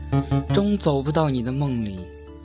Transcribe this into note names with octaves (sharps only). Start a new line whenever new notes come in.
C#3
C#3
C#3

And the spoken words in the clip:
终走不到你的梦里。